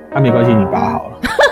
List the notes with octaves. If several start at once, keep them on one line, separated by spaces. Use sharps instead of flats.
D#4
F#3
C2
C3
A#3